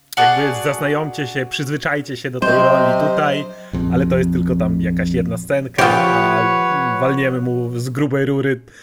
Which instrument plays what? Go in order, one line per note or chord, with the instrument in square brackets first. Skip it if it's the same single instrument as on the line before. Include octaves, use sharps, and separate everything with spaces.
[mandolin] F#4 G#4 D5 A5
[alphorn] C3 [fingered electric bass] F#3 [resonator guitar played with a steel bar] C5 [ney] D#5
[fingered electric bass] A#1 F2
[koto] F3 G4 [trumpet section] B4 C#5 F#5